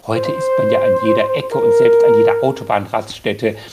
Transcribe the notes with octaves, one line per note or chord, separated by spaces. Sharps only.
C5
A#4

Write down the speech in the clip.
Isst man ja an jeder Ecke und selbst an jeder Autobahnraststätte